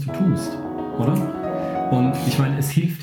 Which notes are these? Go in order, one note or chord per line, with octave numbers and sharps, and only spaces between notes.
E2 E4
E4
C#3 G#3 C#4
D#4
E2 F#4
D#4
C#3 G#3 C#4 D#4
C#4
D#4
F#2 E4
F#4
D#5
E3 A#3 C#4 C#5
D#5
F#2 F#5
E3 A#3 C#4
C#2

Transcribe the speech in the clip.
du tust, oder? Und ich meine, es hilft